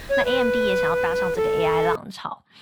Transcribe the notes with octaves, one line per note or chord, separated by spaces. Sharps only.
C#5
B4
A4